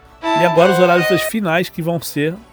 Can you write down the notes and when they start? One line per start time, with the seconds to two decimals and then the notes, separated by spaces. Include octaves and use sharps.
0.22 E4 A5
0.56 C5 F#5
0.97 D#5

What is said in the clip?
E agora os horários das finais que vão ser